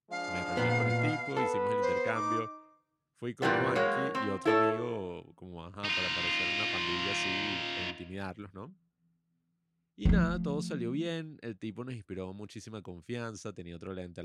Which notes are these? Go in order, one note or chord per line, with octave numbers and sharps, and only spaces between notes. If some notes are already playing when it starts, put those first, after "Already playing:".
F3 G#3 D4 F5
A#2 B3
B2
B3 A4 B4
C5
D#4 D6
G2 A#2 E3 G3 B3
F#3 G#3 A#3 C#5
C4
E4 A4 C#5
D#4 F4
F3 A3